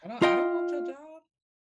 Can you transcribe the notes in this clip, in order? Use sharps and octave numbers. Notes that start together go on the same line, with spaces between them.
F4 D#5 G5